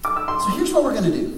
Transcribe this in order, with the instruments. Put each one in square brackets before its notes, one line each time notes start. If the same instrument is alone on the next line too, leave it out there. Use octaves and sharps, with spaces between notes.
[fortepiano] D6
E6
C6